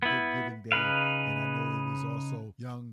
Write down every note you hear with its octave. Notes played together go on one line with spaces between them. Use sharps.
B3 E4
C#3 D#4 B4 F5